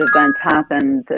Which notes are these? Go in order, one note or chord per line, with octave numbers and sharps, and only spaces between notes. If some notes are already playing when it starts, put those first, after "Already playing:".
F6
G#6
D#6
G#6